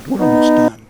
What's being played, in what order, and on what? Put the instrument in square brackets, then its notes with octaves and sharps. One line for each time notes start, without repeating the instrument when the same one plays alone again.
[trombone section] B3 D#4